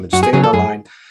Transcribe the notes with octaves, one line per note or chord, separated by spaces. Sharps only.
F#2 F#4
G#4
C#3 F#3 C#4 G#4
A4
F#2 G#4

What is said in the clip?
met de Stena-line,